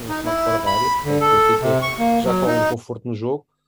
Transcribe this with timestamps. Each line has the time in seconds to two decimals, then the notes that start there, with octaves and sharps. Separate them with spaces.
0.09 D#4
0.25 E4
0.67 B5
1.05 D3
1.21 A4
1.61 C3
1.82 C#6
1.99 A#3
2.24 F#3
2.47 D#4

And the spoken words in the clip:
no remate fora da área, portanto o Benfica já com algum conforto no jogo